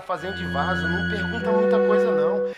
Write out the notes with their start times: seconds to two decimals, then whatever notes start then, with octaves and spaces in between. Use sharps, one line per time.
0.19 F2 F#6 G#6
1.40 G3 F#4 B4